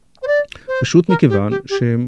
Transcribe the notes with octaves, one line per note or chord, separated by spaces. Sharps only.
C5
D5
C5
A#4
G4
G4
G4